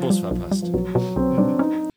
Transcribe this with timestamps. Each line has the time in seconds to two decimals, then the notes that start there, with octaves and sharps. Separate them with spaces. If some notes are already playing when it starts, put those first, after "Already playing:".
Already playing: F3
0.10 G3
0.31 B1
0.52 G3
0.62 F3
0.74 B1 F#3
0.95 B2 F#3
1.16 B1 C4
1.38 G3 D4
1.59 C#4 D#4